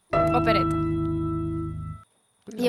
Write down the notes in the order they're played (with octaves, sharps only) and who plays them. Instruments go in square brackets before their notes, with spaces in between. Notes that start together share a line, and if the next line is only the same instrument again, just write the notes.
[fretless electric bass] G#1 D#2 D3 [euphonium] E4 [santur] E5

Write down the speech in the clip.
Operetă. E